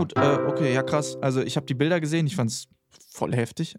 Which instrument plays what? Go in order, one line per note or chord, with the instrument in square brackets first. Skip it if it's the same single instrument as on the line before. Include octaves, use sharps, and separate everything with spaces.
[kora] C3 C4 E4 A#4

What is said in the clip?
gut, äh, okay, ja, krass. Also, ich habe die Bilder gesehen, ich fand es voll heftig.